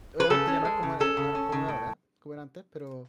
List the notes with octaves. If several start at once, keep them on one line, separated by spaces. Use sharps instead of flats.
B4
C#3 A4
C#4
G#3
C#3
C#4 A4
C#3
C#4
C#3
A2